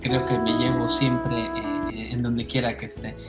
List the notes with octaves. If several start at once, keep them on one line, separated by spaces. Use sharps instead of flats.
E4 F#4
F#4
D#4
D4
D4 E4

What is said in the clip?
creo que me llevo siempre eh, eh, en donde quiera que esté.